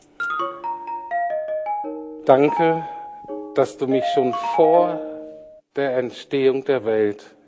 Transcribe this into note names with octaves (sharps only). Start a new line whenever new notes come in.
F6
D#6
F4 C#5 C#6
A#5
A#5
F5
D#5
D#5
G#5
D#4 A#4 C#5
A#5
G#5
D#4 G#4 C#5
D#5
F5
C#6
A#5
G#5
F5
D#4 A#4 C#5 D#5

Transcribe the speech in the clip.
danke, dass du mich schon vor der Entstehung der Welt